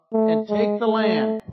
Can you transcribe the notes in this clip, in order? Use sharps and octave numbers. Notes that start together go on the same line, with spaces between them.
A3
G#3
A3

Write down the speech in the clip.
and take the land.